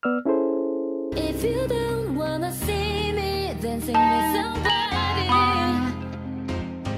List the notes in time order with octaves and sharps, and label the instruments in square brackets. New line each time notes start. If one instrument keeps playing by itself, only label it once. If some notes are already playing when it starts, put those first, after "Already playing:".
[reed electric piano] B3 D5 E6 F6
C#4 E4 G#4 A4 C5
[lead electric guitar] D#4 [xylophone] A5
[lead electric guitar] B4 A#5 [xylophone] A#6 F#7
[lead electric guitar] F#5 C6
[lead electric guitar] B3 [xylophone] B5 D#6